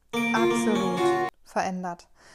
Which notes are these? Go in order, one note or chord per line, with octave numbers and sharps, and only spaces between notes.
A#3 D6
F4
A#3
C#4
F4 F#4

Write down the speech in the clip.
absolut verändert.